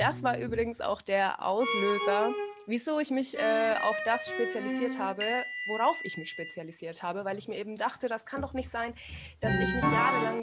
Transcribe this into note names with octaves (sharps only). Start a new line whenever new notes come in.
B2
A#4 C#6
G#4
D4
D#5
F#4
C4
B6 F7
C2 C3 F#3 G5 A#5
D3 F#3 E4 A5 C#6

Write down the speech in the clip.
das war übrigens auch der Auslöser wieso ich mich äh, auf das spezialisiert habe, worauf ich mich spezialisiert habe, weil ich mir eben dachte, das kann doch nicht sein, dass ich mich jahrelang